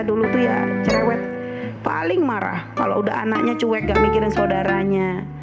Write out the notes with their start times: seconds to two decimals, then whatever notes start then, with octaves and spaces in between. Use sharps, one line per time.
0.24 G3 B3 D5
0.88 A1 C#5 C#7
2.77 D5
3.35 D#4
3.95 A4
4.36 F4
4.68 F4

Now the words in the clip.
dulu tuh ya cerewet. Paling marah kalau udah anaknya cuek gak mikirin saudaranya